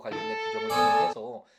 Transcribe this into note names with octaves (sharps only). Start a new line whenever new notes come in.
A4
B3 C4 D5 G#5